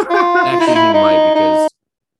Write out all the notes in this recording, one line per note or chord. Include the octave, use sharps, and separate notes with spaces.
F4
F4
E4
D#4
E4
D#4
D#4